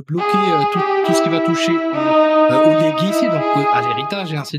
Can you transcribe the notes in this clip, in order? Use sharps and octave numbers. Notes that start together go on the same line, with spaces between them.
G#4
G4
E4
D#4
D#4
E4
G#4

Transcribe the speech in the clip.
bloquer euh, tout, tout ce qui va toucher au, euh, au legacy, donc à l'héritage et ainsi